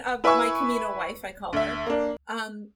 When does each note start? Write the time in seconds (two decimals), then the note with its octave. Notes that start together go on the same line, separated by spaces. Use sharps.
0.24 E4 B4 E5 G#5 C#6 E6
1.53 D2 E5
1.86 A#3 D4